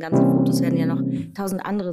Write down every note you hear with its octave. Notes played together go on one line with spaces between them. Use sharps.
C3 E3 G3 A#3 C4 C#4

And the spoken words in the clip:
ganzen Fotos werden ja noch tausend andere